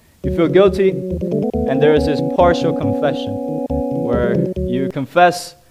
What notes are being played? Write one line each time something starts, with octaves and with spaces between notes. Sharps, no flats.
D2 F#3
C#3 E3 F#3
D2
C#3 E3
D#2 F3
F3 G3
D3 G3 A3
A3 B3
D#2 A3 B3
A#3 C4
D3
B3 C#4
D2 B3 C#4
C#3 E3
D2 B3 C#4
C#3 E3
G#2 B3 C#4
D#3
G#2
D#3
D2 B3 C#4
C#3 E3
D2 F#3 G#3
F#3 G#3
C#3 E3 F3 G3
F#3
D2 F#3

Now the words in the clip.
you feel guilty, and there is this partial confession where you confess